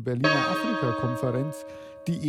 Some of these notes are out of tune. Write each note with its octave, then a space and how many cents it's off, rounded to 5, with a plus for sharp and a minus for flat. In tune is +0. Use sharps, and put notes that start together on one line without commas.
D#4 +15 C#5 +0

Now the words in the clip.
Berliner Afrika-Konferenz, die